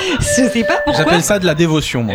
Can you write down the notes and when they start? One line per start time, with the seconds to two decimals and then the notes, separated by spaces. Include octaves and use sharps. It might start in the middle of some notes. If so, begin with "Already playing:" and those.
0.24 D5
0.60 D5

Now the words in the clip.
je sais pas pourquoi J'appelle ça de la dévotion, moi.